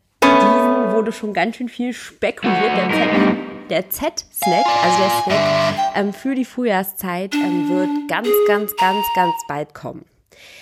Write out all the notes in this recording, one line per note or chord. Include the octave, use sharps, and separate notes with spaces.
A3 B3 C#4
A3 F#4
F#3
G2 D#4 A#4
G3 A3 B3 D4
F5 G#5
F4 D5
G2 D3 E5
G5
D4
G#4
A#5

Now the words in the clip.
diesen wurde schon ganz schön viel spekuliert. Der Z-Snack, der Z also der Snack ähm, für die Frühjahrszeit, ähm, wird ganz, ganz, ganz, ganz bald kommen.